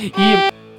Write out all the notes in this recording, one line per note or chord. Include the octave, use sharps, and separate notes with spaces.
G4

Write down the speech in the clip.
И